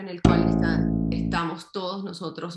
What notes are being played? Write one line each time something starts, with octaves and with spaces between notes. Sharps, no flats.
A1 G#2